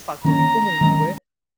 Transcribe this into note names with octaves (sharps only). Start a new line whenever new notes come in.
D#3 A#3 C#4 A#5
D#3 G#3 C#4